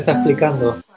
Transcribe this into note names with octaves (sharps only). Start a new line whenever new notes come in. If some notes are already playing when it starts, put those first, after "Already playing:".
Already playing: A1
G#3 B3
C4
D#3
C#4
F2
C4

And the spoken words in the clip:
está explicando